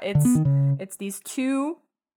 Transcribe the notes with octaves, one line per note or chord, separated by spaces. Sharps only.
D3
B3
D#3
C#3